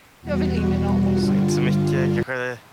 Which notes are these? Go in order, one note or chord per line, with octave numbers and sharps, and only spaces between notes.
E2 B2 G3 F#4
G2 D3 G3 F4